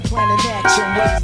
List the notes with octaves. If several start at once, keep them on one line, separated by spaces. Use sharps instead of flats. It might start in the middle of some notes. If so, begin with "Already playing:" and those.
G#5 C6
F#4 A#4 G5
E5 G5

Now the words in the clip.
plan in action, ways